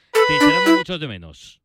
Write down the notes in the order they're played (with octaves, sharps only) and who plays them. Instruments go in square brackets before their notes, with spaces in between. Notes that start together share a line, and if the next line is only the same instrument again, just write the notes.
[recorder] A4 [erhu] B4
[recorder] D4
E4